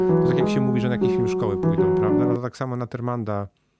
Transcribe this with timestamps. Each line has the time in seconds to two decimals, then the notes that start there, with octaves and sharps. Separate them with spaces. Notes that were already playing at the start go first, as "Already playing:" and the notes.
Already playing: F#3
0.09 E3
0.40 G#3
1.01 F#3
1.63 E3
1.78 F#3
2.08 D4